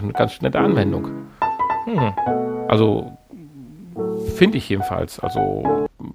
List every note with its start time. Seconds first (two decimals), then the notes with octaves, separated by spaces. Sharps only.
0.15 F#5
0.57 C#3 E3 G#3
1.42 A5
1.59 B5
1.70 A5
1.98 A5
2.17 G#5
2.26 B2 A3 F#5
3.96 A2 F#3 A3
4.80 F#5
5.23 F#5
5.36 F#5
5.65 D3 A3 G#5